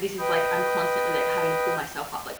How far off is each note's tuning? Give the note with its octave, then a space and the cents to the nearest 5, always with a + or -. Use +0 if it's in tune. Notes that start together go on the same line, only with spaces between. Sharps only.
B4 +0 D#5 +0 G5 +0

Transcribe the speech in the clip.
this is like I'm constantly like having to pull myself up. Like